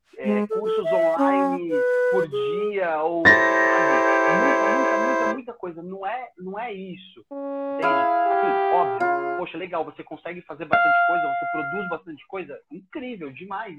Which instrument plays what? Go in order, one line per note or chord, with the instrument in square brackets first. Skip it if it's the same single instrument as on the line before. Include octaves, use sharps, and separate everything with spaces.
[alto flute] G#3
A4
A4
E5
C#4
B4
G#4
[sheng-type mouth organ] E4 C5 [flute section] G4 A4 C#5 [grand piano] A6 A#6
[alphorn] C#4
[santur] E4 G#4 F5
[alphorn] G4
[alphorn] C#3 [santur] F4
[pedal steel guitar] F5